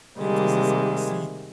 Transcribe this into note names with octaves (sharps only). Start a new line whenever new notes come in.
C3 D#3 G3 G#3 A#3